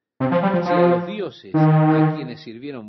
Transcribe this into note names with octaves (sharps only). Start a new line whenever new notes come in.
C3
F3
G3
F3
F3
D#3